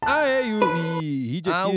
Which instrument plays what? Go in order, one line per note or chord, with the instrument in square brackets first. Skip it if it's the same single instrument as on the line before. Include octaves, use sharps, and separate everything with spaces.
[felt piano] A5 F#6
[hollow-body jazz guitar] B4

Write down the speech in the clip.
Ah, é, e, e Reed Ah, aqui...